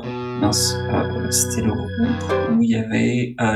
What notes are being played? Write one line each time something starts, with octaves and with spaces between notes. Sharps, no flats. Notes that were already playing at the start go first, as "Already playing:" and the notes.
B2
F#2 B4 G#6
D#2 D#3
G4 C5 D5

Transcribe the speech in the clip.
c'était le groupe où il y avait